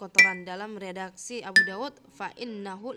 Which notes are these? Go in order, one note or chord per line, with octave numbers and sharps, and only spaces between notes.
B6 D7
A6